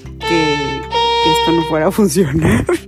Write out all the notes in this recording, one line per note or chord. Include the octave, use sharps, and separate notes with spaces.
A4
A#4